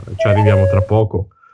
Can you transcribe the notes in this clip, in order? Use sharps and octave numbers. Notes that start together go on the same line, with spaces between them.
E5
D#5
A5
C#5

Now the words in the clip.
ci arriviamo tra poco,